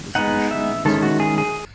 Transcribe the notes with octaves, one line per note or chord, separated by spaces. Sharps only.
G#3 B3 D#4 F#5
E5
D#3 G#3 C#4 E4 A4
F#4
G#4
G#4